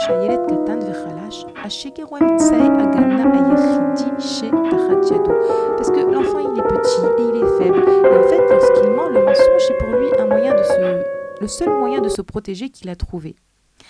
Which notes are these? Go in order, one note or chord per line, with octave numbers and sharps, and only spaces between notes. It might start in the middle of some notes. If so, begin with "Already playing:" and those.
Already playing: E5
B4
F4
D#4
E4
D#4
C#4
C4
C#4
D4
E4
F#4
G4
G#4
A#4
A4
G#4
F#4
G4
G4
G#4
A4
A4
A#4
A#4
B4
A#4
G4
F#4
G4
F#4
G4
C5
B4
B4
C5
B4
B4
C5
C#5
C5
B4
C5
C#5
D5
C#5
G#4
G4